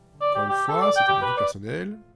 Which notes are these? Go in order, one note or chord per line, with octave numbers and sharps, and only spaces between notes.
D5
G4
G4
A4
D5
G5
G4
B4
D5